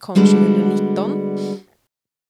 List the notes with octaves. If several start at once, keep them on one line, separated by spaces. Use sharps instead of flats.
D3 G3 G#3 B3 F#4 A4